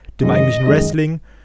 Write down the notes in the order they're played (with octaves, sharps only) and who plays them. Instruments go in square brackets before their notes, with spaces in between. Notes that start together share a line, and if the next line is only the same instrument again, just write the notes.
[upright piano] F#2 D#3 G#3 [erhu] D#5
[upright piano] F#2 D#3 G#3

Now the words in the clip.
dem eigentlichen Wrestling.